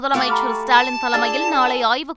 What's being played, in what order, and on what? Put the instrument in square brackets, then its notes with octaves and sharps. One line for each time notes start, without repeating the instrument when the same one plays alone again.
[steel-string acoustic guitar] A3 F#4 F5 [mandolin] G4 D5
[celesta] A#5 B5 F6
[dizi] A5
[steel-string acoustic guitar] D4 [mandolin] F4 G#4 A4 [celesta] A6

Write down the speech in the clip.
முதலமைச்சர் ஸ்டாலின் தலைமையில் நாளை ஆய்வுக்